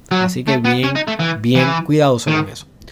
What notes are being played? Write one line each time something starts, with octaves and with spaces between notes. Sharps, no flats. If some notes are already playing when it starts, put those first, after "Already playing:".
F#3
A3
B3
C#4
D#4
A3
E3
E3
D#3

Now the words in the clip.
Así que bien, bien cuidadoso con eso.